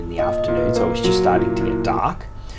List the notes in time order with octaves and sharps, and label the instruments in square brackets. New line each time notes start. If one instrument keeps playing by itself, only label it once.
[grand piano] A#2 [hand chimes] D#5
[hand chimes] D#5
[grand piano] A#2
[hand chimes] B4
[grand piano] A#3 [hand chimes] A#4
[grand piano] F#3 [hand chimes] F#4
[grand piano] A#2 [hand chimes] E4
[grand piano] A#2 [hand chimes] E4